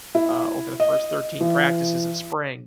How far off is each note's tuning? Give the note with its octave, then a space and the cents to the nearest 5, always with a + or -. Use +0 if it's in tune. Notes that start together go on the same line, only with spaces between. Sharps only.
E4 +5
D#5 -10
E3 +45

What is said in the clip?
uh, over the first 13 practices of spring.